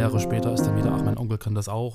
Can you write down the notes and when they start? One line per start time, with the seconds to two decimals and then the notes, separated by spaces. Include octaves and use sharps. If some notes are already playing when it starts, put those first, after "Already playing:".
Already playing: F2 C3 F3 C4
0.15 F3
0.37 F2
0.59 D#3
0.81 C2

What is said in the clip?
Jahre später ist dann wieder, ach, mein Onkel kann das auch.